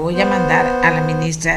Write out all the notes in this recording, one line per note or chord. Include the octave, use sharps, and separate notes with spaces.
B3 C5